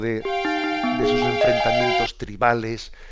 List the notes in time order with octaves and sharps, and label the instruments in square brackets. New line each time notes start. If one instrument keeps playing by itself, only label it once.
[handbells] G4 [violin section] F5 G5
[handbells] D#4
D#4
B3
[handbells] G#4 [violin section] F5 G5
[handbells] G#5
D#5
G#5
F#4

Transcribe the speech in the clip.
de, esos enfrentamientos tribales,